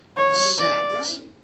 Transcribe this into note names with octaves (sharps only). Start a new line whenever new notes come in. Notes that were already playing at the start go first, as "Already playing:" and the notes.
C#5
D5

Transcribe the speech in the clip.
than sins. Right.